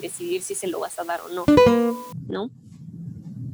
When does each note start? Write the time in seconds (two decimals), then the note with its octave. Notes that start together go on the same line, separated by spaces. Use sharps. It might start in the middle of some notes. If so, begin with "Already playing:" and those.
1.48 D4
1.57 B4
1.67 A#3